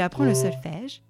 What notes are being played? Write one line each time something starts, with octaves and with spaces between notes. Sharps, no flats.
C3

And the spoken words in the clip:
apprend le solfège